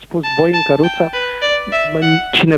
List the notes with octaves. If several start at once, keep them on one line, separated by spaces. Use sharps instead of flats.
A5
A5
G5
B4
D5
E5
F#5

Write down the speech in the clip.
spus, boi în căruță. Cine